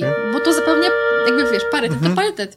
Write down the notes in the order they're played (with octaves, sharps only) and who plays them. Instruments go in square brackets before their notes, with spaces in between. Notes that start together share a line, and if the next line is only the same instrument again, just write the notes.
[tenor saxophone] A#4 [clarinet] D5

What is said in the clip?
Okay. Bo to zapewnia, jakby wiesz, parytet mhm. to parytet.